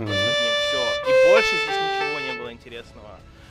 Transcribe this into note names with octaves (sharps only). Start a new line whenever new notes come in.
D5
C5
A4
G4
A4